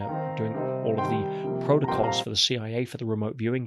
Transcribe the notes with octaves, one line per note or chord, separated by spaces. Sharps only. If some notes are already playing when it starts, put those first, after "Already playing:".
Already playing: F5 A#5
D#3 C4 D#4
C3 G3 C4 D#4
D#3 G3 D#4 G5 C6
C3 F3 A#3
A#5
A#2 G3 C4 D#4 G5 C6
F5 A#5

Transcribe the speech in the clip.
know, doing all of the protocols for the CIA for the remote viewing.